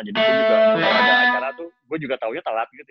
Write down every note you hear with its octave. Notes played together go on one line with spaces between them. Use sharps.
A3
E3
G3
A3
B3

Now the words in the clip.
Jadi gue juga dan kalau ada acara tuh gue juga taunya telat gitu.